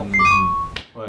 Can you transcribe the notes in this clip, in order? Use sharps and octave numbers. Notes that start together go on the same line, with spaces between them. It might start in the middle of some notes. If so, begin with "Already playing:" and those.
C7
D6
D#7
C#6